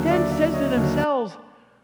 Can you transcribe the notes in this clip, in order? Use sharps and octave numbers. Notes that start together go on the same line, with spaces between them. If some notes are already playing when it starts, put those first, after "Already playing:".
Already playing: D#2 D3 F#3
D5 E5
D5 E5
C#5 D#5
D#2 D3 F#3